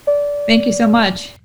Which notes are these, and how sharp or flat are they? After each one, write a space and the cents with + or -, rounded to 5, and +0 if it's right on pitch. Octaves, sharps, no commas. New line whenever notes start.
D5 -20